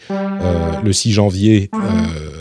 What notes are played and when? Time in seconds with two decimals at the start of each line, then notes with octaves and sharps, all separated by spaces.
0.10 G3
1.73 A3
1.80 G3
1.89 A3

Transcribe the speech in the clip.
euh, le 6 janvier. Euh,